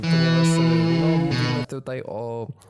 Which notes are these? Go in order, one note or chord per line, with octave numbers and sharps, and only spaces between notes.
E3
B2